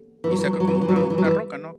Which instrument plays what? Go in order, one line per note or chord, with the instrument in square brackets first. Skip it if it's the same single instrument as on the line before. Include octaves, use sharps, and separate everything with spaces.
[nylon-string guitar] E3
F#3
E3
F#3
E3
F#3
E3
F#3
E3
F#3
E3
F#3
E3
F#3
E3